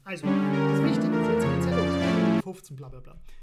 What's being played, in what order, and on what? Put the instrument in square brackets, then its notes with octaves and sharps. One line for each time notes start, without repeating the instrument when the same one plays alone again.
[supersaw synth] D3 G3 C#4
A#4
F2 E3 A3 D4
A#4
F2 C#3 F3 C#5
D5
A2 F3 A3 C#4 E4 D5